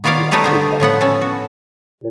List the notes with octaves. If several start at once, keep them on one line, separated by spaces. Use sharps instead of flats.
D#3 B3 F4 C#5 D5 F5
G3 A3 D#4 A4 B4 C#5
D3 B3 C5
A2 F3 B3 F#5
C#4 A4
F#4